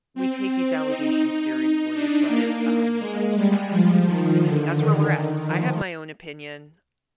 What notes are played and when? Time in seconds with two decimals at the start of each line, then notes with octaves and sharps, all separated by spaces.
0.15 C4
0.87 D#4
1.93 D4
2.28 A#3
2.99 G#3
3.35 G3
3.70 F3
4.05 D#3
4.42 D3
4.77 D#3
5.48 F3